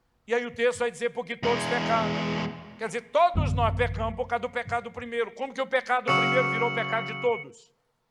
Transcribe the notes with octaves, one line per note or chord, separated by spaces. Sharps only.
E2 G#3
A1 F#2 D3 B3
C#3 F#3 C#7 F#7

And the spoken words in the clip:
E aí o texto vai dizer: porque todos pecaram. Quer dizer, todos nós pecamos por causa do pecado do primeiro. Como que o pecado do primeiro virou o pecado de todos?